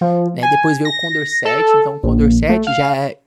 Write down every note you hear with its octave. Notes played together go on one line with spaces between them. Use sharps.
F3
G#5
A#6
A4
A#1
A3
F5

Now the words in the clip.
Né? Depois veio o Condor 7, então o Condor 7 já é...